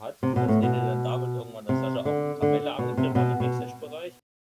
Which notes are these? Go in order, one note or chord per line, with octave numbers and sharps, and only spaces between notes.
C3
B2
A2
B2
C3
D3
D3
B2
C3
B2
B2